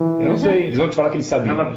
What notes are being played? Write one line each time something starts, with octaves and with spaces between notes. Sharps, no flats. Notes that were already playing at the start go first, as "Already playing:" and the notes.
Already playing: E3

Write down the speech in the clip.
Eu não sei, eles vão te falar que eles sabiam.